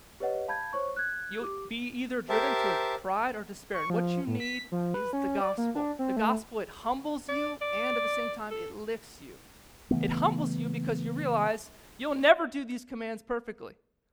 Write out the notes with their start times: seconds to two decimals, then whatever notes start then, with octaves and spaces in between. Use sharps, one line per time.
0.20 G4 B4 C#5 D#5 F#5
0.48 F5 A5 B5 G6 G#6
0.73 C5 C#5 C#6
0.96 F#6 G#6
1.41 G4 D6
2.29 G4 A#4 C5 E5 A5
3.74 C#6
3.90 F3
4.27 A2
4.40 B6
4.72 F3
4.94 B4
5.13 C#4
5.41 D5
5.58 A#3
5.75 D4
5.99 C4
6.16 A3
7.28 D5
7.61 D5
8.51 A4
9.91 C#3 E3 A3 B3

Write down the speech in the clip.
You'll be either driven to pride or despair. And what you need is the gospel. The gospel, it humbles you and at the same time, it lifts you. It humbles you because you realize you'll never do these commands perfectly.